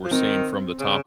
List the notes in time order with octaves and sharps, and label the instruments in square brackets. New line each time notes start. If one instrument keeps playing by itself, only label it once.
[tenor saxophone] F3
[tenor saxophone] D#3 [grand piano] C4
[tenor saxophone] C#3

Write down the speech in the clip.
We're seeing from the top